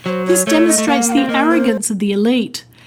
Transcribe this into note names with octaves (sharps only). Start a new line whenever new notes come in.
F#3 C5 C#5
C#5
A3 C#5
D#5
A3
A#3 F5
G5
F5
C4
A#3 D#5
C5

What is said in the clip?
This demonstrates the arrogance of the elite.